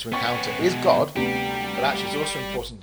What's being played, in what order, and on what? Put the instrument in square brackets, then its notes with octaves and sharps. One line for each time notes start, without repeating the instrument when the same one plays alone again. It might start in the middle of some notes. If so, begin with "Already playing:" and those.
[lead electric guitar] B3 C#4 [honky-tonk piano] G5 C#6 A6
[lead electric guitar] B2 G#3
[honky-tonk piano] D2 C3 B3 [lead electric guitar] G3 G4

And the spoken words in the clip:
to encounter is God, but actually it's also important